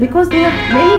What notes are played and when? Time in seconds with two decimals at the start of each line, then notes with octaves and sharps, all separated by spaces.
0.31 C4
0.43 C3 F#3
0.56 G#4
0.71 F5 B5 G6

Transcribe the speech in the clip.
because they have many